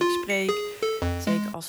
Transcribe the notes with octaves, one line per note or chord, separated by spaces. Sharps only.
F4
C#7
G#4
A4
F2
G#3